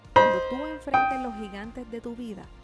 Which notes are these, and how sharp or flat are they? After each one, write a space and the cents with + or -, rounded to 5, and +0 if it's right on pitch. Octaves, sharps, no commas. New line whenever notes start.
C5 +0 D#5 +0 B5 -40
G5 +0 D#6 +25